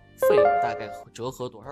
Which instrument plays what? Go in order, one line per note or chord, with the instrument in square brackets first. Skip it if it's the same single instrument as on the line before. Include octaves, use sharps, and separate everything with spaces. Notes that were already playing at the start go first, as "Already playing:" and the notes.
[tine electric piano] C5
G#4
D5
F5